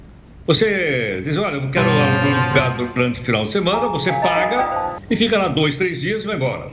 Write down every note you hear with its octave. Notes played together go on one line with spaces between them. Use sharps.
G2 B2 F3 G3 C#5
G#4 G#5 A#5
A#4 F5 G#5
D#5 A#5 B5 D#6
D#4 A#4 D#5 F5 G#5
F4 B4 D5 G5 D#6 E6
C5 A5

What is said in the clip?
Você diz, olha, eu quero alugar durante o final de semana, você paga e fica lá dois, três dias e vai embora.